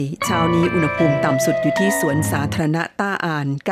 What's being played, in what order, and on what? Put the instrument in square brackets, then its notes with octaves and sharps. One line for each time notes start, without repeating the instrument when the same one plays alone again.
[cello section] F2 A#2 [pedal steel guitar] C#5 D5 B5
[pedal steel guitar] E4 C5 D5
[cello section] C3 E3 G3 [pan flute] E5
[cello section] F3 D#5
[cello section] B3 C#4 [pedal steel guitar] A#5
[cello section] F2 G#2